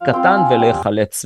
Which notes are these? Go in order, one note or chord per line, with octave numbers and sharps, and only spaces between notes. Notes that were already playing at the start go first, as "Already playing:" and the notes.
Already playing: F3 F5
C4 F4 G5
G#5
G3 G5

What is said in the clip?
קטן ולהיחלץ